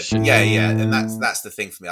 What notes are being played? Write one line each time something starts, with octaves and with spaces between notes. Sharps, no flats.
A2